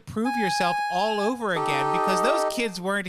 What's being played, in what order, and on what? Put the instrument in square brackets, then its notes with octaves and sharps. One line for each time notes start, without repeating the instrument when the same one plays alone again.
[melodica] G#5
D#4 G4 A4 D#5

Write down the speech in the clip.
prove yourself all over again because those kids weren't